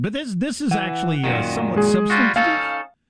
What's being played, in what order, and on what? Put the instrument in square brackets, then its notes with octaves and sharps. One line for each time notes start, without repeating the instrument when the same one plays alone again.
[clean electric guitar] E3 [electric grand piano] F#5
[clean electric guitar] F#2 A#2 D#3
[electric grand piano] G#3 G#4
[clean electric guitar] G3 F4 F#4
[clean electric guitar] C#4 D#4 A4 [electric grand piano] F5